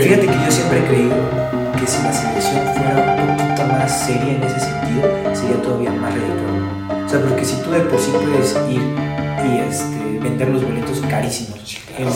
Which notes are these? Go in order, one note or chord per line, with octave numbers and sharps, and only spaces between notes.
B2
C2 F5
B2 F5
C2 G#4
B2 G#4
C2 D#5
C2
D#5
B2
D#5
C2
D3 F5
G5
D2 F5
G5
G3 F5
G5
G3 F5
G5
D2 F5
G5
G3 F5
G5
D3 F5
G5
D3 F5
G5
D3 F5
G5
D2 F5
G5
D3 F5
D3
G3 F5
D2 F5
D2
G3 D5
G2 D#5
G#3
G#3
G2
G2
F3
G2
G2
G2 D#5
G2
F3 D#5
G2
G2 C5
G#3 B4
G2 B4
G#3 C5
D3 D5
D3
D2
D2
G#3 F5
D3
D3
D3
D3
G#3
D2
D3
D2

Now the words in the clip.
Fíjate que yo siempre he creído que si la selección fuera un poquito más seria en ese sentido, sería todavía más redituable. O sea, porque si tú de por sí puedes ir y este, vender los boletos carísimos sí, claro.